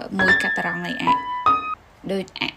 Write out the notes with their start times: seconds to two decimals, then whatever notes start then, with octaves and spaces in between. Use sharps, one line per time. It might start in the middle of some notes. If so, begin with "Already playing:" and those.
0.19 G#6
0.28 A6
1.07 B5
1.46 D#6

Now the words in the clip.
មួយកាត់ត្រង់នៃអាដូច